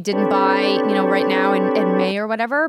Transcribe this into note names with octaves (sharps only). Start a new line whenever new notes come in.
C4 D4 G4 A4 B4 C#5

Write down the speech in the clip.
didn't buy, you know, right now in, in May or whatever.